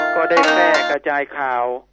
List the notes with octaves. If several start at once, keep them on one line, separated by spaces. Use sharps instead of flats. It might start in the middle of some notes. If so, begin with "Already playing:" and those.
Already playing: D#3 A3 F4
C#4
D#3 A#3 D#4
F4